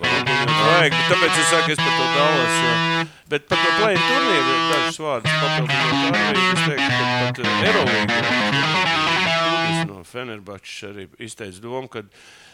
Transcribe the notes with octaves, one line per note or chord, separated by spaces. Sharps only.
B2
C#3
D#3
E3
F#3
F#3
E3
E3
E3
E3
D#3
C#3
D#3
C#3
G#2
F#3
E3
C#3
B2
G#2
F#2
G#2
A#2
A#2
B2
G#2
C#3
D#3
F#3
E3
D#3
E3
F#3
E3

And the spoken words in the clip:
vēl. Uguņot Jā. vajag, bet tāpēc es saku, es par to Dallas. eh, Bet par to plēnu turnīru dažus vārdus papildinot Arvīdu, es teikšu, ka pat eh, Eurolīga šobrīd arī Tudis no Fenerbačs arī izteica domu, ka